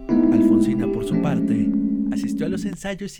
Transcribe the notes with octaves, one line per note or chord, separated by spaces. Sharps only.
G#3 A3 B3 D#4 E4
D4 G4
F3 G#3 A3 C#4 D4